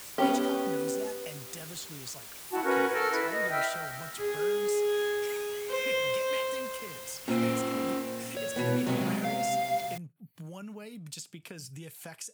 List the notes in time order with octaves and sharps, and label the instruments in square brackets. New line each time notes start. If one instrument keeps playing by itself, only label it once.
[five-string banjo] B3 C#4 G4
[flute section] E4 F#4 F#5 A5
C#4 F#4 A#4 B4
A4 A#4 E6 F6
E4 B4
D#5
E5 G5 E6 F6
[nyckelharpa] G#4
C5
[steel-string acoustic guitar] A#2 [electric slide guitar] C#4 C5
[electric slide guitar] C#5
[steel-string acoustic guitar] B2 E3 B3
[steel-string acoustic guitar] C3 [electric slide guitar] F#3 G#3
[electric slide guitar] F5